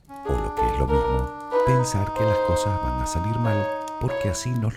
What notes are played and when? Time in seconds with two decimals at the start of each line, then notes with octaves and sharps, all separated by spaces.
0.09 C#4
0.25 D4 G#4
0.57 A4
0.89 D4 A#4
1.52 D#4 B4
1.65 E4
1.78 D#4
2.16 C5
3.44 C#5
4.08 E4 C#5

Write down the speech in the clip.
o lo que es lo mismo, pensar que las cosas van a salir mal porque así nos